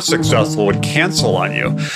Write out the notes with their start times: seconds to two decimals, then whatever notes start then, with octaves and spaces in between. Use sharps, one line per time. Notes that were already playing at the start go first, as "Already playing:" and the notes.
0.08 E3
0.19 D#3
0.24 A2 D3 E3 G#3
0.39 D#3
0.71 A2 D3 E3 G#3
0.94 D#3
1.18 A2 D3 E3 G#3
1.65 D#3 G#3 C4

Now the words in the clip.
successful would cancel on you.